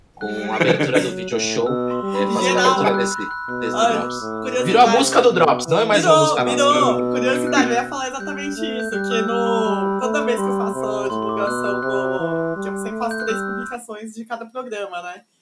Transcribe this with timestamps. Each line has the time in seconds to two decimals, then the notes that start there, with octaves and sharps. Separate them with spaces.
0.21 G3 F#6
0.95 F#3
1.31 A2
1.66 B2 E6
1.91 C6
2.03 G3
2.15 B5
2.39 F#3 B5
2.57 F#6
2.76 G3 E6
2.94 F#6
3.12 F#6
3.31 F#6
3.48 B2 F#6
3.66 E6
3.80 E6
3.84 B2 D6
4.21 A2
4.57 B2
4.93 C3
5.30 B2
5.66 E3
6.02 D3
6.38 B2
6.74 B2 E6
7.47 F#6
8.20 G3 G6
8.57 A3
8.80 G6
8.92 G3 F#6
9.11 E6
9.28 G3 E6
9.47 B5
9.65 G3 B5
10.02 A3
10.37 G3 C6
10.74 C3
11.10 A2 C6
11.22 C6
11.29 D6
11.40 E6
11.46 B2 F#6
11.65 F#6
11.82 C3 F#6
12.20 E3
12.56 G3
12.92 A3
13.11 G6
13.20 F#6
13.28 G3 E6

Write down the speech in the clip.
Com a abertura do video show, é, fazendo Geral. a abertura desse, desse Olha, Drops. Virou a música do Drops, não é mais virou, uma música virou. nossa. Curiosidade, eu ia falar exatamente isso, que no, toda vez que eu faço a divulgação do... que eu sempre faço três publicações de cada programa, né?